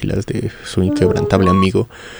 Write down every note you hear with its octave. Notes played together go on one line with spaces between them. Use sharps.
D4
A3
G#4
A#3
C#6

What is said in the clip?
y las de su inquebrantable amigo,